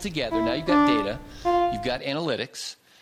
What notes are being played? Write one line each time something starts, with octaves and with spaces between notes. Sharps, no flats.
E4
D4
F4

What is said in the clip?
together. Now you've got data, you've got analytics,